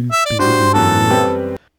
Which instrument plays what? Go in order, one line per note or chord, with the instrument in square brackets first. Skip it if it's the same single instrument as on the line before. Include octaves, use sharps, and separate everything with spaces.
[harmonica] E5
D5
[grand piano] G3 D4 F#4 [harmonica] C5
[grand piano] F#2 E3 B3 F#4 [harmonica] A4
[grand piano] G3 C4 G4 B4